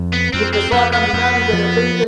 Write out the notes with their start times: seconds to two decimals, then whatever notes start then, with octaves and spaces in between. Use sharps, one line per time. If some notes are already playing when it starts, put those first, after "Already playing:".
Already playing: F2
0.13 B3
0.33 F2 C4
0.54 C4
0.72 F2 B3
0.93 B3
1.13 F2
1.53 F3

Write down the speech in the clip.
Y empezó a caminar y de repente